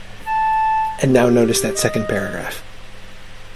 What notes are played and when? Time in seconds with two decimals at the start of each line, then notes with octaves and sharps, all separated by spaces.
0.27 A5
1.12 G4
1.75 D#5